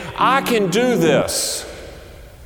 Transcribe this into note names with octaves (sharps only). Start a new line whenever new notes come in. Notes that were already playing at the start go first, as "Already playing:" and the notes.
D3 F#3
F#3 A#3
G3 B3
C#3 E3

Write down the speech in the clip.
I can do this.